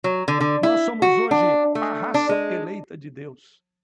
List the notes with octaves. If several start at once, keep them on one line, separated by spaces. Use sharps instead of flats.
F#3
D3
D3
E4
F#4
D4
A3
D4
G#3